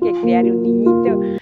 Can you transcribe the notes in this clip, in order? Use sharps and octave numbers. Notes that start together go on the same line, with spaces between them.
F4
A#3
F4
A#3
F4
G3